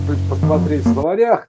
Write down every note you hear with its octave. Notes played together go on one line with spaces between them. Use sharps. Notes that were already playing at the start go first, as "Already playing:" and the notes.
Already playing: F#2 C#3
D#3
F3
A#3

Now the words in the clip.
посмотреть в словарях,